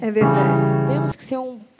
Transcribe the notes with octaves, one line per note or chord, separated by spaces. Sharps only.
C#3 E3 G3